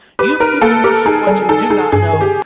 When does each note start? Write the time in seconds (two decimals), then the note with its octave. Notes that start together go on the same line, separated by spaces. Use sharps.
0.19 G4 B4
0.40 D#4 A#4
0.61 A#3 A4
0.84 G4 A#4
1.06 D#4 G#4
1.27 G3 G#4
1.49 D#4 A4
1.70 D#4 G#4
1.92 G2 G#4
2.13 D#3
2.21 G4